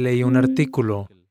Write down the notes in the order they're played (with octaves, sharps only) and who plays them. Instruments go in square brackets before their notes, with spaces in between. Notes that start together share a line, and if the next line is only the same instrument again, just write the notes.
[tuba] C4